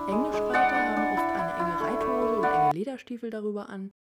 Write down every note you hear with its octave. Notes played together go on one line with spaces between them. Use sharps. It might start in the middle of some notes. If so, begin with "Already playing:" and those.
Already playing: D4 E4
G#3
G#3
G#3 D5 F#5
D4
D4
E4
E4
E4
A3
A3
A3
E4 D5 F#5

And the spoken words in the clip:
Englischreiter haben oft eine enge Reithose und enge Lederstiefel darüber an.